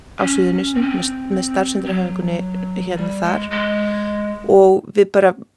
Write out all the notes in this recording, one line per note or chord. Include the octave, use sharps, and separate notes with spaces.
C#4
C4
C#4
C4
F#3
G3
G#3
G#3